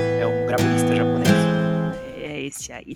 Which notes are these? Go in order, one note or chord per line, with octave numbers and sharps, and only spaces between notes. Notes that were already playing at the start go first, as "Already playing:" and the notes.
Already playing: A2 E3 B3 B4
A2 E3 B3
A2 E3 G#3 C4 C5